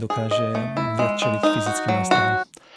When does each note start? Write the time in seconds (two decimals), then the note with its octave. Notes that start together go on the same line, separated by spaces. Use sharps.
0.10 G#4
0.31 D#5
0.55 A3
0.77 E4
0.99 G#3
1.22 G#3
1.43 D#4
1.66 F#4
1.88 F#3
2.11 F#4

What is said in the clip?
dokáže viac čeliť fyzickým nástrahám.